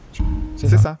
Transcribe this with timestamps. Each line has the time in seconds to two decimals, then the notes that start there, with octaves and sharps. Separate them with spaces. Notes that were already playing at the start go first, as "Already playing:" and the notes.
0.19 D#4
0.63 G#2